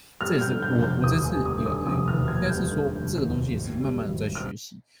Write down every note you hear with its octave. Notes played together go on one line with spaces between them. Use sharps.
G3 F6
G6
D3
G6
F1
G6
D#2 D#6
G#5
G3
D#6
D3
D#6
F1 D#6
F6
D#2
G#6
G3
G6
D3
F1
D#2
G#1
G3
G#1
F6